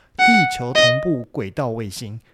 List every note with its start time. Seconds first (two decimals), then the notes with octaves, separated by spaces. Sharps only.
0.19 F#5
0.76 D#5